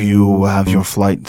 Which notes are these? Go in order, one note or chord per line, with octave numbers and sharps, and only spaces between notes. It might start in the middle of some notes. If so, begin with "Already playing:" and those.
Already playing: G#2
F#2